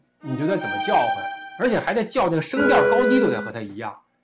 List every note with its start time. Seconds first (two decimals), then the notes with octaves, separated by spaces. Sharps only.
0.23 D#4
0.60 G5
2.57 G#3 B4 F6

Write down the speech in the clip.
你就得怎么叫唤，而且还得叫这个声调高低都得和他一样。